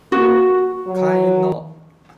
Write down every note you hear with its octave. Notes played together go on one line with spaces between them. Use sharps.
A#3 F#4
F#3